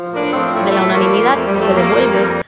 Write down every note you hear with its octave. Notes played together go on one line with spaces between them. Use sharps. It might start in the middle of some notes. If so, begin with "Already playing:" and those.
Already playing: F3
A2 A#3 D4
F3 A3 C4
A2 A3
G3
A2 A3
F3 G3 A#3
F3
F2 A3
G3
F2 A3
F2 G3 A#3
F2
F2 G3 A#3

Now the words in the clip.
De la unanimidad se devuelve